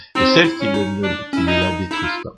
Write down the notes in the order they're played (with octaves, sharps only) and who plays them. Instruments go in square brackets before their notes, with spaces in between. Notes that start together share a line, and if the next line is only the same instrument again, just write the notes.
[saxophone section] C4 [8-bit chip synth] D#4
[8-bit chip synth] E4
[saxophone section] C#4
[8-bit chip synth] D#4
[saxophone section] D4
[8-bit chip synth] C#4 [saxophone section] E4
[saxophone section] D#4
[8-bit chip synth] D#4
[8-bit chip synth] D#4 [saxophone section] E4
[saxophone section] F4